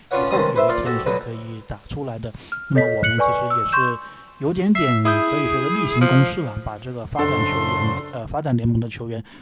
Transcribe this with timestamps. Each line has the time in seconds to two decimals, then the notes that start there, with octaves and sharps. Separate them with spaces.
0.11 C#4 D4 F4 B4 C#5 F#5
0.31 G2 D#3 G#3 C4 C#4 D#6
0.56 B4 C5 E5
0.69 A#2 F4 D5 F5
0.85 F#4 G4 A4
1.06 B2 D3 F#3 F#4 B4
2.52 F6
2.75 A4 C#5 D#5 B6
3.03 F#6 C#7 F#7
3.18 B4 D5 G#5 C#6
3.50 E6
3.72 C6 C#6 G6 E7
4.75 E5 C7
5.05 E4 G#4 D#6 G6
6.01 F3
7.19 F#2 C#3 D4 A4 C5 C6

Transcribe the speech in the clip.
以后有一天是可以打出来的。那么我们其实也是有点点可以说是例行公事了，把这个发展球员呃发展联盟的球员